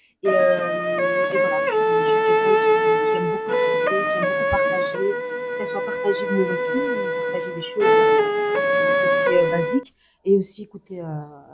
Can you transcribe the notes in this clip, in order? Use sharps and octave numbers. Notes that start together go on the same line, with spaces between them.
D#5
D#5
C#5
C#5
A4
B4
D#5
C#5
B4
A4
G#4
C#5
B4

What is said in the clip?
Et, et voilà, je suis, je suis quelqu'un qui, qui aime beaucoup discuter, qui aime beaucoup partager, que ce soit partager de mon vécu ou partager des choses tout aussi basiques et aussi écouter,